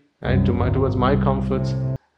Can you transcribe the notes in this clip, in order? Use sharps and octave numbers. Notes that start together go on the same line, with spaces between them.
C2 F#2
G#1 D2
C2
A2 C3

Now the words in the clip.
right? To my towards my comforts.